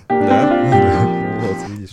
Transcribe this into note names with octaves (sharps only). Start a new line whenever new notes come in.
A#2 A#3 G4
D4
C4
D4
F4
G4
A#2 F3 A#3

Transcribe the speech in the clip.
Да? Вот, видишь.